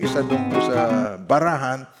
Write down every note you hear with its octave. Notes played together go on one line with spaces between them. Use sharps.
B1 C3 G#3
G#2 B3 C4 G#5
E3 G#3 C4 D4 D#4 F#4
A2 E3 G5
C#3 B3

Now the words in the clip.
isa doon po sa barahan,